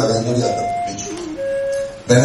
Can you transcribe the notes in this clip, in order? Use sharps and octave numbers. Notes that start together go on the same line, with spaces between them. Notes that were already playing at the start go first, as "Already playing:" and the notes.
F5
D#5
F5
G#4
D#4
F4
D#4
C#5